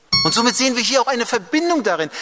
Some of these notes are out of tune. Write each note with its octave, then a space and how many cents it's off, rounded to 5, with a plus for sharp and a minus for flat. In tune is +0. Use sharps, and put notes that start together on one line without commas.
C#6 -15